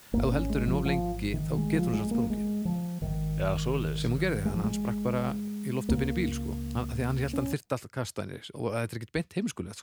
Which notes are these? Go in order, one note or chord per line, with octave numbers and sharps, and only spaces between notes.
G#1 G#2 A#3
C#4
G#3
F3
F3
D#3
G#3
F3
G#3
A#3
G#3
F3
G#1 G#2 D#3
G#3
F3
G#3
C#2 C#3 A#3
C#4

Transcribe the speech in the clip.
ef þú heldur henni of lengi þá getur hún samt sprungið já, sem hún gerði, hann, hann sprakk bara í loft upp inn í bíl sko, hann, því hann held hann þyrfti alltaf kasta henni og þetta er ekkert beint heimskulegt